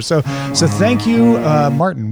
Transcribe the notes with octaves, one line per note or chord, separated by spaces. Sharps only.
C#3
G#2
A#2